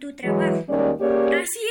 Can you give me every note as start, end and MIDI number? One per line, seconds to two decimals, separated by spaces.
0.24 0.57 52
0.24 0.57 54
0.24 0.57 56
0.68 0.91 39
0.68 0.91 51
0.68 0.91 55
0.68 0.91 56
0.68 0.91 61
0.68 0.91 74
1.01 1.37 58
1.01 1.37 61
1.01 1.37 67
1.01 1.37 68
1.01 1.37 73
1.01 1.37 74